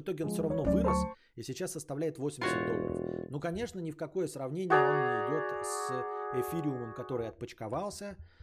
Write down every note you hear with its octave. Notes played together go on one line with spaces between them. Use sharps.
F3 G#3
C#5
D2 F#3 C#4 D5
C5 A5 C#6
E1 F4 F#4 C#5
F#4 G#4 D5 A#5